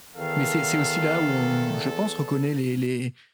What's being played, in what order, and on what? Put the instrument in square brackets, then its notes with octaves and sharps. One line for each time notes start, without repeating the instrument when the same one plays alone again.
[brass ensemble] E2 A4 [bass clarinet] D#3 [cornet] F5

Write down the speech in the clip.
Mais c'est aussi là où on, je pense, reconnaît les, les,